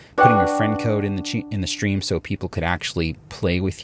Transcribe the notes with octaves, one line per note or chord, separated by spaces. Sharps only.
D4 F#4 B4 D5 G5